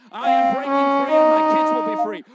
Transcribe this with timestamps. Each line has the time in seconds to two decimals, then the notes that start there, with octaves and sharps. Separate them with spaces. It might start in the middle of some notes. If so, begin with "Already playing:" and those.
0.24 C4 F5
0.67 C#4
1.10 D#4 D#5
1.98 F5